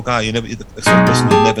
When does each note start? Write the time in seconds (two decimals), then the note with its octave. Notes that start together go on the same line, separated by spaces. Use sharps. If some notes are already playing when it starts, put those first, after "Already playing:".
0.86 B2 F#3 G#3 D#4
1.07 B2
1.31 G4 G#4 A5